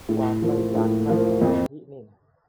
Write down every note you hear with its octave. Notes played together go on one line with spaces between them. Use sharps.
A2
F3 A#3 F4
A2
F3 A#3 F4
F2